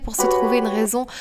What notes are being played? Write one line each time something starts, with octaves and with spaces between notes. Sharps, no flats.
F#4 G4 B4 C#5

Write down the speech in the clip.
pour se trouver une raison